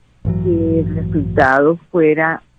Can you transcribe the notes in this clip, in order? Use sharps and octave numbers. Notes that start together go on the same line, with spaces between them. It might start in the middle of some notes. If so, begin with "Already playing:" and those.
A1 G2 E3 F#3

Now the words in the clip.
que el resultado fuera